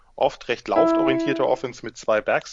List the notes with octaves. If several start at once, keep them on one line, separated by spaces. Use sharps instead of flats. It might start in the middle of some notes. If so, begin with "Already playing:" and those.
E4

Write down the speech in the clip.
oft recht lauforientierte Offense mit zwei Backs.